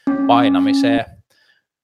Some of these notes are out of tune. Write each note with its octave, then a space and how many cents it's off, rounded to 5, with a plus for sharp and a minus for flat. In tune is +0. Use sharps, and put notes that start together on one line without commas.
C#4 -10